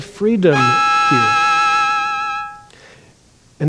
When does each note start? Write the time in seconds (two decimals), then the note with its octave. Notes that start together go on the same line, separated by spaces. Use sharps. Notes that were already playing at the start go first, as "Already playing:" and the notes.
0.52 G#5 E6